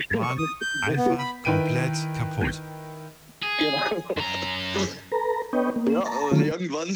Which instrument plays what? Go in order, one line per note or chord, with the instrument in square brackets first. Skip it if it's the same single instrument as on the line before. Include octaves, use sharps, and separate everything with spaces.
[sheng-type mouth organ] C#6
D#6
G6
B3
B5
[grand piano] D#3 E4 B4 G5 D7 D#7
[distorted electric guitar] G#4
F#2 A#5
[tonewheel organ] A4 B4 A#5
B3 D4 B4 C#5 D#5 G5
A#3
A5 A#5
D3 D#3 F#3 A3 C#4 F4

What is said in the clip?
waren einfach komplett kaputt. Genau. Ja, und irgendwann